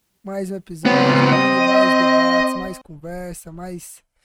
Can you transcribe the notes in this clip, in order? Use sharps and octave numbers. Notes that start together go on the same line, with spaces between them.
C#2 B3 C4
D#5